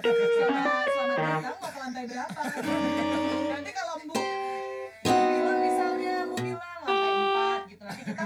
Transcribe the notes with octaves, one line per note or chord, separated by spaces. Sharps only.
A#4
C#4
D5
C#5
D#3
F#2 C#4 D#4 D5
G4 C5 G5
B3 C4 D#4 F#4 F#5
B2
G4